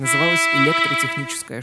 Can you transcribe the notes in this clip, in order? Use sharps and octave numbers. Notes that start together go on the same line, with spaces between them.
E4